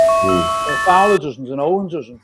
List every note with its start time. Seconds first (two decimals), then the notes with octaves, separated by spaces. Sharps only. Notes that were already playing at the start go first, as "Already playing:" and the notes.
Already playing: E5
0.09 C#6
0.29 E6
0.49 C#6
0.69 A6
0.89 C#6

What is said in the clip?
Mm. Uh, Fowler doesn't and Owen doesn't.